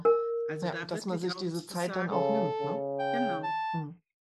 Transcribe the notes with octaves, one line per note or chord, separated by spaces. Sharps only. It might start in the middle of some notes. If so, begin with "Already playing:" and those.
A#4
C#3 A4
C#3
G5
A5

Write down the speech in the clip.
Ne? Also ja, da dass man sich diese Zeit sagen, dann auch nimmt, ne? Genau. Hm.